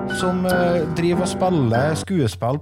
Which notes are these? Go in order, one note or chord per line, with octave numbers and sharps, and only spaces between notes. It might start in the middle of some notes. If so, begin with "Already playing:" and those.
Already playing: C#2 B2 G3
F#6
E6
C#2 B2 G3 F#6
C#2 B2 G3
G1 G2 D3 G6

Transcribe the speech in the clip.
som eh, driver og spiller skuespill